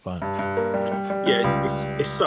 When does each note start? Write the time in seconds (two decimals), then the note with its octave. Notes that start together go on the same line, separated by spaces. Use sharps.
0.22 G2
0.39 G2
0.57 A#3
0.74 G3
0.92 G3
1.10 G3
1.26 G3
1.44 C#2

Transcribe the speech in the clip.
player. Yeah, it's it's, it's so